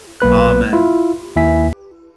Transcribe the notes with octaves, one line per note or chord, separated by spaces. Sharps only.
B1 A#3 B4 F#6
E4 F4
D#2 E4 E5 G#5 B6